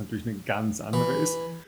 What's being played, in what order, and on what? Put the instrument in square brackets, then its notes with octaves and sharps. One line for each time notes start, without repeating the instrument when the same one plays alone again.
[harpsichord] E3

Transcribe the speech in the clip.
natürlich eine ganz andere ist.